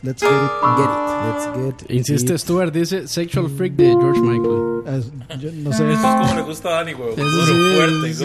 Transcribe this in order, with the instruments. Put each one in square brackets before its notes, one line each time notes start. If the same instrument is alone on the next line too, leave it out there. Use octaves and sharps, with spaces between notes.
[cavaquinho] G#4 A#4 D5
[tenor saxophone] D4 [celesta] B5 C#6 E6
[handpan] C#3
F4
A#3
A#4
[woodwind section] A3
[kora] C4
[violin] D#6 G6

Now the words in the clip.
Let's get it on. Get It. Let's Get Insiste it. Stuart, dice Sexual Freak de George Michael. Es- yo no sé. Eso es como le gusta a Dani, güey. Duro, sí, fuerte, sí.